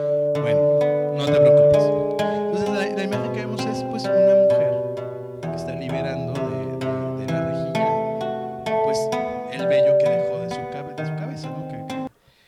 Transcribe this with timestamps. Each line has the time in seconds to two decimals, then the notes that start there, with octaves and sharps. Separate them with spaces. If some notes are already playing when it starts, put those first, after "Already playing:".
Already playing: D3
0.35 D3
0.81 B3
1.27 D3
1.74 G#3
2.19 G#3
2.66 C4
3.12 B2
3.59 C4
4.04 G3
4.50 B2
4.97 B2
5.43 E2
5.89 E2
6.35 C3
6.81 C3
7.28 E3
7.75 A3
8.21 F#4
8.66 A3
9.12 B3
9.59 G3
10.06 B3
10.51 B3
10.98 D#3
11.44 C4
11.90 C4